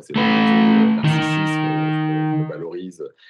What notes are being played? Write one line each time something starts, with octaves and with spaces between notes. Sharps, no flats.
A3 B4
D#3